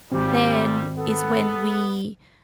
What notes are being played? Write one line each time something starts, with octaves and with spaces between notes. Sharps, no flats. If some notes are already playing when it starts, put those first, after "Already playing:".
G#1 A#2 G3 C4 G4
B3 A4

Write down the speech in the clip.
then is when we